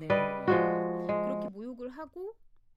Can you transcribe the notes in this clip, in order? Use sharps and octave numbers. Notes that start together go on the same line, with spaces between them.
G3 B4 D5 D#5
F3 G#3 F#4
G#3